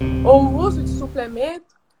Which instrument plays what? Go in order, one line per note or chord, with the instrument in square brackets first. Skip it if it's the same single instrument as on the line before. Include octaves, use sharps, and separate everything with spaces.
[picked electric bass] D1 C3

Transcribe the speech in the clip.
ou o uso de suplemento